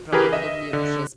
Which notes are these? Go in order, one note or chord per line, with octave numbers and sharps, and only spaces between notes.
E3 G4 G#4 A#4 B4
D#5 E5
D3